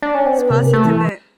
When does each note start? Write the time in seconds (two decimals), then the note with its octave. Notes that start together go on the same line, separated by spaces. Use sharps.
0.02 D4
0.15 C#4
0.26 C4
0.38 B3
0.50 C3 A#3
0.73 A3
0.85 E3